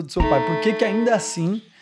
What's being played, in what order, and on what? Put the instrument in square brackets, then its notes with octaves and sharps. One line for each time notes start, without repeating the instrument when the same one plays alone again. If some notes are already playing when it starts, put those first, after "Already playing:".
[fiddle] A3 [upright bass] D#4 [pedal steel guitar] A#5